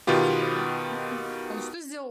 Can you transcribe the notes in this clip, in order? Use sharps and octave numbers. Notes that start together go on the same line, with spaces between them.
B2 D#3 B3 F4 G4